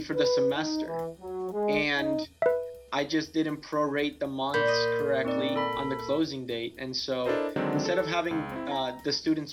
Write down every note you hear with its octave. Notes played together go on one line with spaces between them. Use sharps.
B4
D#4
E3
F#3
G#3
D#4
B4 E5
A#2 B5 G6 B6
D#5
C4 D#4 D5
A4 B5 B6
D4 E4 A4 A#4 C5 D#5
D3 D#3 F#3 G#3 C4 D4
A4 E6
C#2
C4 E4
A#5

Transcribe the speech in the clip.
for the semester, and I just didn't prorate the months correctly on the closing date, and so instead of having uh, the students